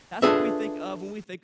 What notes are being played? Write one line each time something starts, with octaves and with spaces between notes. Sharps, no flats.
D4 F4 G#4 A4 B4 E5